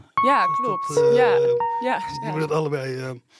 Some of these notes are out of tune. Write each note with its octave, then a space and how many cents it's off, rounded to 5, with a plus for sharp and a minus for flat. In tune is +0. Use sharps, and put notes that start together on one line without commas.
C#6 -10
A#4 +45
A#5 -15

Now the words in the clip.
Ja, klopt. Dat, ja. ja. Je moet het allebei.